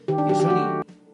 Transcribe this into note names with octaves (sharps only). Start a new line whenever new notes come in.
D#3 G4
D4
F#3 G4
G4
A3 F#4